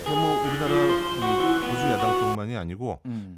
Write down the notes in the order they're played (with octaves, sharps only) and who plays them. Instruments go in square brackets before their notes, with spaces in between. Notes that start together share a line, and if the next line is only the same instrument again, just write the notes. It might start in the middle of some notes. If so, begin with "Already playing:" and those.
[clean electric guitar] G#4
D3
F3
C5
F#4
E3
B3
F#4